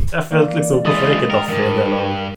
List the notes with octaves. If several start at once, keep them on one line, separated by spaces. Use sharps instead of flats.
E3 A#3 D5
E3 G#3 F4 D#6 A6
A#4 G5
E2 G2 A#4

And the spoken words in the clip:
Jeg følte liksom Hvorfor er ikke Daffy en del av